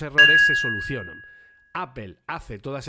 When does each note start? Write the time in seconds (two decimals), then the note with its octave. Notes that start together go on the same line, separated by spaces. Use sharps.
0.18 G#6 F7